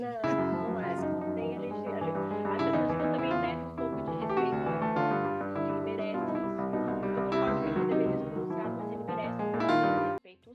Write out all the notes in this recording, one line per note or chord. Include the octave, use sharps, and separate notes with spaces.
C#3 E4
F#2
F3
F#2
C#3 F4
F#2 D#4
F3
D#4
F#2
E3
G2
G#3
G2
E3
G2
G#3
G2
C#3 E4
E2 D#4
E3
E2 D#4
C#3 E4
E2 F4
E3 E4
E2
C3 E4
D2
E3
A3
G4
C3 F#4
D2
E3
A3
D3 F4
G2
G3
G2
D3 E4
G2
G3
G2
B2 F4
E4
C2 D#4
E4
G3
C2
B2 D#4
C2
G3
C2
C3 E4
C#2
D#3
F#3
C3 D#4
C#2
D#3
F#3
F3 E4
A#2
G#3
A#2
F3
A#2
G#3
A#2
E4
D#3 F4
G2
G3